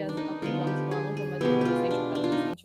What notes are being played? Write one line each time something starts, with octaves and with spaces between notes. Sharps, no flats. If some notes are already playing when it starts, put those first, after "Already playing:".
Already playing: D#3 B3
D4
D#4
D3 F3 B3 F4
G4
G#4
G#4
B2 G#3 B3 G4
F4 G4
D4
D4
F4
D#4